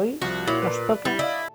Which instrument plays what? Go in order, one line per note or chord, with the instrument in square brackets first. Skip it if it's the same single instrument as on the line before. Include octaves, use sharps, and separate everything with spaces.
[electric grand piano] C2 F3 [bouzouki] F#4
[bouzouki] A#2 [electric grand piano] E4 F#4 C#5
[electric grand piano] B4 D5
[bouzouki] G3 [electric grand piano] E4
[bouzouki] E4 [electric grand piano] D5 D#5 F5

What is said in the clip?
hoy nos toca